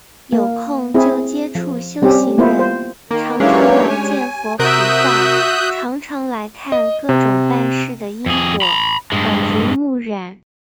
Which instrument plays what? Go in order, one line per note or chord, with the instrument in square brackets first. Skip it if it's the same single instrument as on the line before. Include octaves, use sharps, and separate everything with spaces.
[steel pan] A#3
C4 E4 G#4
F3
G3 C4 C#4 G4
A#3 B3 E4 F4 C5
C5
[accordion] D#3 [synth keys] A#3
[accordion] E3 F#3 A#3 [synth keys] G#3 C#4 D4 [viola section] G4 C#5
[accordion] G#5
[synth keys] C3 A#4 D7 [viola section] F#4 E5 [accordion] D#6 F#6 G6
[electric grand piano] D#5
C3
[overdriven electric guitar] F2 G#4
A#5 B5
G2 G#3